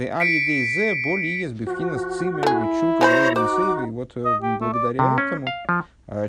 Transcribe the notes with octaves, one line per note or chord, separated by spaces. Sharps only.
B6 C#7 D7
F3 F#4
A3 E4 G#4
E3 C5 C#5 G#5 A#5 B5
D#4 F#4 C5 D6
D#5
G4
A3
D5
C3
C#4
F5
F3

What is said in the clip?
аль более есть бифхина с цимен вечука И вот э, благодаря этому э,